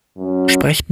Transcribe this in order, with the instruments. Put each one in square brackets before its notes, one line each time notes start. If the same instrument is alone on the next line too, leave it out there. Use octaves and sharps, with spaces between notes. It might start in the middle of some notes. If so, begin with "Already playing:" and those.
[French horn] F#2